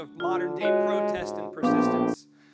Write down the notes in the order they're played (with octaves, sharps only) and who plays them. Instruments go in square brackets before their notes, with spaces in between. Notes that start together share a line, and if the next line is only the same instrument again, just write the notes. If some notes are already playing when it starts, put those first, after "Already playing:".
[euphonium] D3 [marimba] F4
[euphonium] G#3 [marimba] F#4 C#5 D#5
[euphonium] G#2
[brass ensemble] A#1 A2 G4 [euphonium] F3 [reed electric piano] B3 [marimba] D4 F5